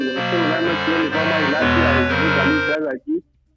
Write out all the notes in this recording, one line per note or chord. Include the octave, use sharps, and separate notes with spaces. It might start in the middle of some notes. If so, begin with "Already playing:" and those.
Already playing: C5 D5
B2 F#3 A#3
F#2 D3 G3
G#2 D#3 F#3 A3 C5 D5
E2 B2 G#3 B3 B4 C#5
F2 C#3 F#3 A#4 C5